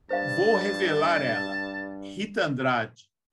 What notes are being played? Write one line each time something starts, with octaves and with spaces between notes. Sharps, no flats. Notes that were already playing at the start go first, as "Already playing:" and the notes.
G2 C5 F5 A5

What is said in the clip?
vou revelar ela. Rita Andrade,